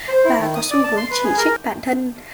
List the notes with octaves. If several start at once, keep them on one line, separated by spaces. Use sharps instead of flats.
C5
E4
D#3
D#6
D5
A5
C6
B4
G#4
A#4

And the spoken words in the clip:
và có xu hướng chỉ trích bản thân